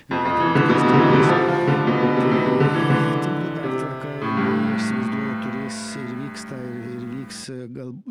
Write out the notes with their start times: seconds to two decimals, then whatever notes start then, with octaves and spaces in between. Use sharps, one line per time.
0.11 F2
0.25 F2
0.40 E3
0.55 D3
0.69 B2
0.85 C3
0.93 D3
0.99 E3
1.09 C3
1.13 D3
1.29 F3
1.48 F3
1.67 D3
1.87 B2
2.02 B2
2.16 C3
2.31 B2
2.46 C3
2.60 D3
2.75 E3
2.90 D3
3.63 C3
4.22 A2
4.37 G2